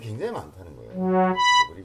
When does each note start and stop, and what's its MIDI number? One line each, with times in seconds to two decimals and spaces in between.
0.92 1.31 54
1.36 1.61 83